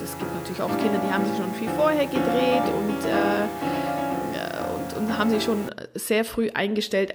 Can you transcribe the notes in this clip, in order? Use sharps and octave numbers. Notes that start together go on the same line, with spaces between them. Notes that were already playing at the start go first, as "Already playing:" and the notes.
Already playing: F2 C#3 E3 C#4
F2 C#3 E3
A2 E3 G3 A#3 D4
C#4 E4
A#3 D4
C#4
A2 E3 G3
E2 D3 F3
E2 D3 F3 C#4
A#3
C#4
A#3 D4
E2 E3 G3 A#3
C#4
E4
E2 E3 G3 A#3 D4
E2 D3 F3 C#4
C#4 E4
D4 F4
C#4 E4
E2 D3 F3 C#4
F2 D3 F3 A#3 D4
C#4
A#3
F2 D3 F3 C#4
A4
E4 G4